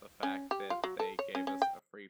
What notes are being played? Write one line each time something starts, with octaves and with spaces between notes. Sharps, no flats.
C#4
G4
F4
F#3
A4
C#5
C#4
C#4
G5